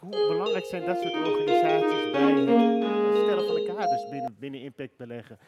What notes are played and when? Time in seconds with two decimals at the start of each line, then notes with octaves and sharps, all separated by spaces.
0.13 G#4 C5
0.46 A#4
0.80 F4
1.02 G4
1.14 D#4
1.25 G#4
1.47 F4 A#4
1.69 G#4
1.81 D#4
1.91 G4
2.14 C#4 G#4
2.37 A#4
2.47 A#3
2.59 G#4
2.82 G#3 G#4
3.15 A#4
3.39 C5
3.48 A#4
3.82 F5